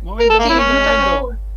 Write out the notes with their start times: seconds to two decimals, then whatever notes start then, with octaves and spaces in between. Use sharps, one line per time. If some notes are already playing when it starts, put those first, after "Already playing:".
0.20 A#4
0.30 A4
0.39 A#3
0.49 E4
0.59 C#4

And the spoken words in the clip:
Momento, Sí, momento, momento. gracias.